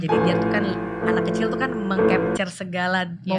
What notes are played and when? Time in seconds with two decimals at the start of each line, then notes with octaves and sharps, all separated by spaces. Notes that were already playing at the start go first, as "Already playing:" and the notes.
0.08 A1 A2 F3 A3 G#5
1.02 A1 A2 F3 A3
1.96 A1 A2 F3 A3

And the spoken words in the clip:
jadi dia tuh kan anak kecil tuh kan mengcapture segala Iya.